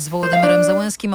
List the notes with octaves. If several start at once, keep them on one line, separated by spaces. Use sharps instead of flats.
C5
F5
D4